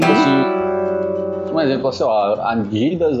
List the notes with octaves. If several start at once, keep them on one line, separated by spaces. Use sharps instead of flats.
F#3 G3 E4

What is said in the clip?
Tipo assim, um exemplo, assim, ó, a Adidas,